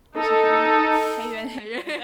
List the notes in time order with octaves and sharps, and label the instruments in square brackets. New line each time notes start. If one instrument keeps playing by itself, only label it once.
[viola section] D#4 A4